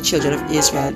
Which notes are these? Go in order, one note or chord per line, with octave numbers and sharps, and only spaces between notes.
F#1 C3 G4 G#6
D#3 B3 F4
G4 A4 A#4 C5 C#5 G#5
D4 G#4 A#4 E5 F#5 G#5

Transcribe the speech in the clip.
children of Israel